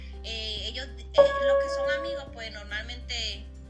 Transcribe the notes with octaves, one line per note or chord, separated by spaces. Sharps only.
C#5